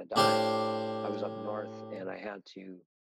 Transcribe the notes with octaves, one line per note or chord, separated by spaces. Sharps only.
A2 D4 G4 C5 F5 C6